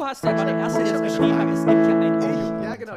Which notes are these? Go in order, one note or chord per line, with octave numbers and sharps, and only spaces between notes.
E3 A3 E4
E3 A3 E4
E3 A3 C#4 E4
E3 A3 C#4 E4